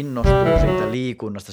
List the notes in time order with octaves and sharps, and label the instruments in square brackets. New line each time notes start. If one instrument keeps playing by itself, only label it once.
[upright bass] C3 [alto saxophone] G3
[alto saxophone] E3
[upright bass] D3 [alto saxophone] E3
[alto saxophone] F#3